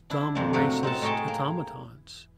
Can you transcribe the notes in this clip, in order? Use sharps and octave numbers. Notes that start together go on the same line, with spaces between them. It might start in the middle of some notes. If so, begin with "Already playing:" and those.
D4 E4
F2 D#3 A#3 D4
A2 C3 F#3 A#3 F#4
C4 D#4 F#5 A5
A2 D#4 G#4 C#5 G5 A5
A#3